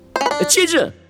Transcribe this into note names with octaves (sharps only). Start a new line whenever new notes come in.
C5
C#4
B4
D4